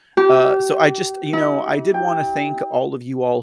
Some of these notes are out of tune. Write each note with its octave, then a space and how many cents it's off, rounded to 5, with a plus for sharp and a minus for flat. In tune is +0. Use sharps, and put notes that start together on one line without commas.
G4 -30
E4 -45
G5 +20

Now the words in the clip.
Uh, so I just, you know, I did want to thank all of you all